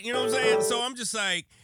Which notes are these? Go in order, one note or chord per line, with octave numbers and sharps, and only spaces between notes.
A2 G4
A4
G4
F#3 A3 A4
G3 G4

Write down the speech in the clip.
You know what I'm saying? So I'm just like,